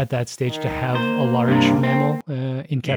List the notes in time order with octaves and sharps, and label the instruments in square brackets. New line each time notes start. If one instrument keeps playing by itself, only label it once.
[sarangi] D#3
[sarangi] A#3 [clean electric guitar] C5
[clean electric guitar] G2 C3
C4